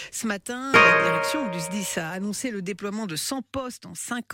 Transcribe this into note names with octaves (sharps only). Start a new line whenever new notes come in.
A#4 C5 C#5 D#5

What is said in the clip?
Ce matin, la direction du SDIS a annoncé le déploiement de 100 postes en 5